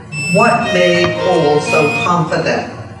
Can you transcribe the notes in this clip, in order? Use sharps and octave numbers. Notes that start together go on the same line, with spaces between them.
E7
D#5
A#4 C5
A#3 D#7